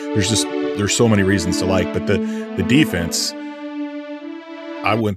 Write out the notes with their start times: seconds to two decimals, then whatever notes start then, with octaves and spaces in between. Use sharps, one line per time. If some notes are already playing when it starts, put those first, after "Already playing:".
Already playing: D4 A4
0.11 F#4
0.69 E4
0.97 D4
1.26 A3
2.41 B3
2.70 B3
3.00 D4
4.15 E4
4.44 D4